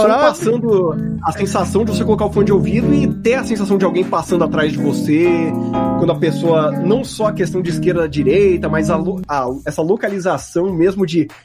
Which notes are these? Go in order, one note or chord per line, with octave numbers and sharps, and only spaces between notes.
C#2
C#3 E3 A3
C#2
C#3 E3 A3
F2
C#3 F3 G#3
F2
C#3 F3 G#3
D#2
D3 F#3 A3
D#2
D3 F#3 A3
G3
A#3 C#4 E4 G4
G3
A#3 C#4 E4 G4
C3
F3 G#3 B3 D4
C3
F3 G#3 B3 D4
A#2
G3 C4 E4 G#4
A#2
G3 C4 E4 G#4
D3
G3 A#3 C#4
D3
G3 A#3 C#4
C3
D#3 G3 A#3 D#4
C3
D#3 G3 A#3 D#4
D#2
D#3 G#3
D#2
D#3 G#3
F#3